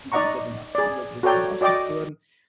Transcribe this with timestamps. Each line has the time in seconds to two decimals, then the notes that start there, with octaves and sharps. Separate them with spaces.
0.12 D#4 D5 D#5 F#5 A#5 C#6
0.75 G#4 D5
1.23 F#4 A4 C#5 D5 G5 A#5
1.61 F#4 D5 D#5 G5 D6